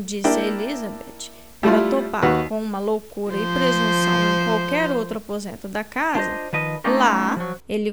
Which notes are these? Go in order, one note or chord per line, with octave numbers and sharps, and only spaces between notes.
A#3 D4 E4 G5
G3 A3 E4 F4
D#2 F#4 B4
F3 C5
D4 F4 C5 D#5
D#3 F3 B4 D#5
A3 C#4 D#4 F4 G4 A#4
F3 F#3